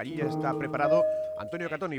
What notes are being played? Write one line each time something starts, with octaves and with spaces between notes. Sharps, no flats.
E3
D#3 A4
A4
D#5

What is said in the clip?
Allí ya está preparado Antonio Catoni.